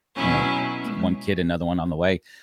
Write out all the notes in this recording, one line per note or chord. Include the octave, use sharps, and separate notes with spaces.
B2 F#3 C#4 E4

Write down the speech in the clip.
you know, mm-hmm. one kid, another one on the way.